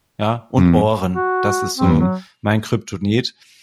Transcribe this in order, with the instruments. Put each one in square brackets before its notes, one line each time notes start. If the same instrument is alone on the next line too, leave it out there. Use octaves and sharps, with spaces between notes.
[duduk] F#4
C4
F#3